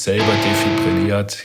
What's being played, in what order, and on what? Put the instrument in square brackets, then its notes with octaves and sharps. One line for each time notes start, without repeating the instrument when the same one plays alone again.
[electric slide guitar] E4 G#4 C5 E5 G#5 A5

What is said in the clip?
selber defibrilliert.